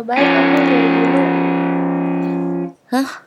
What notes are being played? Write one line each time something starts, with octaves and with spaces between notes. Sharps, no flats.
F3 C#4